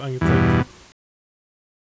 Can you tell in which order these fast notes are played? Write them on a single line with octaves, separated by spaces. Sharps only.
E2 G2 B2